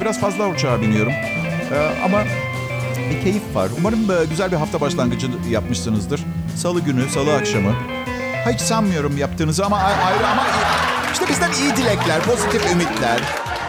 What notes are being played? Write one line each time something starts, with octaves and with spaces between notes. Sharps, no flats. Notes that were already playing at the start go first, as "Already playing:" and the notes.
B3 E5
D4 D5
C3 C5
B4
C3 A4
D5
A2 E5
D5
E3
C5
D5
C5
B3 D5
C5
D5
B3 C5
D5
C5
D5
B2 C5
D5
C5
B2
B2 D5
C5
C4 B4
A4
A3
D3
D3 F4
D3
D4
G#3
F3 F4
D4
F2
B3
F2
E3
A2
F3
A2 D4
B4
G#3 G#4
G#4
B2 A4
B4
B3
C5
B3 B4
C5
B2 E5
E3 C5
F2
F2
F2
E2
B2
B3
E2
A4
B3 B4
D4
F3 A4
F3
B2
A3
E2 G#4
D4 F4
D4
A3 E4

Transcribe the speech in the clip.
biraz fazla uçağa biniyorum. Ee, ama bir keyif var. Umarım e, güzel bir hafta başlangıcı yapmışsınızdır. Salı günü, salı akşamı. Hiç sanmıyorum yaptığınızı ama ayrı ama işte bizden iyi dilekler, pozitif ümitler.